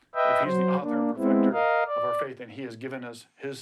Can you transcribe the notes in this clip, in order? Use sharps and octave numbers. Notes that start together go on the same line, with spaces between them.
B4 D#5 E5 G5
F#3 C5
A#3 D4
G#3 B3 C4 E4
A#4 D#5 F5
D5